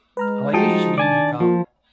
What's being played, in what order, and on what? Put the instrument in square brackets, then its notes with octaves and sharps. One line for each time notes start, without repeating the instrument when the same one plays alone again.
[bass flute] G#3 [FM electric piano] B4 A#5 F6
[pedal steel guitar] F3 D#4 G5 [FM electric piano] F#4 G#4 A5
[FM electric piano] D#3 D4 [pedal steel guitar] D5 G#5 A5
[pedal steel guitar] F3 [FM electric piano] A#3 [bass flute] F4